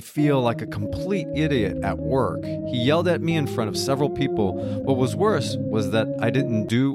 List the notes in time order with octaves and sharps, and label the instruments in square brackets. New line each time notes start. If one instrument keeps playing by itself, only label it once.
[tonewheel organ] F4
D#3 D#4
D#3
D#3
C#4
D#3
D#3 C#4
D#2
D#3 C4
D#2
D#3 C#4
G2
D#3 D#4
G2
G#2
F3
G#2 G4
F3
G2 F4
F3
F3
G2
C#4
G#2 C4
G#2 C#4
D#3 D#4
G#2 C#4
C#3 C4
C#3
C#3 C#4
C#3
F3 D#4